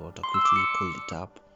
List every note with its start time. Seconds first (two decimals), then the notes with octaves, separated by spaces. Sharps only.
0.23 C6
0.34 E6
0.45 D6
0.56 C#7